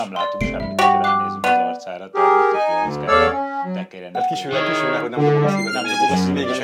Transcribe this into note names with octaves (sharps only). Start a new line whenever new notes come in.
D5 C6
G1 C3 A3 C7 D7
G2 E5
F#4 G4
D6 F#6 C7
B3 D5 F#5 D#7
G4 G#4 A#4
D#4 G#5
D2
E2 A4 C#5 D5 F5 E6
C#4
F#3
F#5
D#3 E4 G#4 C#5
D3
G3
C7
F6
G#5
F#2
D5